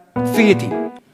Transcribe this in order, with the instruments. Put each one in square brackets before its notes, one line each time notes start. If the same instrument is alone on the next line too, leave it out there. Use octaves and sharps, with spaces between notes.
[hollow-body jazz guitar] A#2 [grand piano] B3
[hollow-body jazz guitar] A#3 E4 G#4
A#2
A#3 E4 G#4